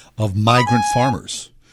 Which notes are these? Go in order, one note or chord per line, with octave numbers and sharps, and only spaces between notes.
D#6
B5
G#5